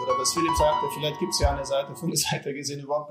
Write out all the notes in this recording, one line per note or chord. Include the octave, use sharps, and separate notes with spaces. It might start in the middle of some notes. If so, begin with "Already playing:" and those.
Already playing: B5
C#6
C#6
B5
A#5
B5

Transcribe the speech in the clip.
Oder was Philipp sagte, vielleicht gibt es ja an Seite, von der Seite gesehen, überhaupt